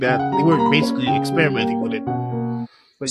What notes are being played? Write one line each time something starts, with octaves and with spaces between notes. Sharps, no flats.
C#3 G5
F#5
G3 A#5
B5
A#3 A#5
B5
C#4
C#3 G5
G3
A#3
C#4
B2 F#5
A#3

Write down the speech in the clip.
that. They were basically experimenting with it. But